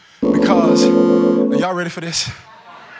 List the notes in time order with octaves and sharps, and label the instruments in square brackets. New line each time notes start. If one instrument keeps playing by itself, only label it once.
[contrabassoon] A#1 [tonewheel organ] A3 B3 C#4
[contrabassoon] F3